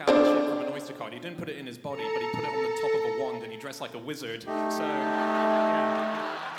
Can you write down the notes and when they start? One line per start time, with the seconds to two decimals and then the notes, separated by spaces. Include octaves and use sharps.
0.07 D4 C5 D5
1.88 A4 A5 A#5 C#7
4.46 A3 D#4 G4